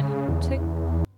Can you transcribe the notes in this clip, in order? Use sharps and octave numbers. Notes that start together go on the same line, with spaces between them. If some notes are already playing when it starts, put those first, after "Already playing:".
Already playing: C#3
E2